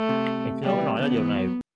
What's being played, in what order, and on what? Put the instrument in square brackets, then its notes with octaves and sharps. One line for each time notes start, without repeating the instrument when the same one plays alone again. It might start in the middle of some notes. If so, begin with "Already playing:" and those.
Already playing: [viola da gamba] A3
[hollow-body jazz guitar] C3
[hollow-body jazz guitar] B2 [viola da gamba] G3
[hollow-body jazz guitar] C3
[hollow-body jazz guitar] D3 [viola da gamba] B3
[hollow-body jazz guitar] E3
F#3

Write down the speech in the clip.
mình xin lỗi nói là điều này